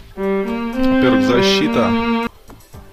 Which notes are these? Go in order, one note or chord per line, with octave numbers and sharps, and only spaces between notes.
G3
A#3
C4
G3
A#3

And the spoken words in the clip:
во-первых, защита